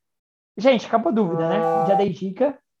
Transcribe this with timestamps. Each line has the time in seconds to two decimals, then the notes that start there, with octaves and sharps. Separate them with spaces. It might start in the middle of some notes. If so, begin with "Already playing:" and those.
1.25 E3
1.63 G5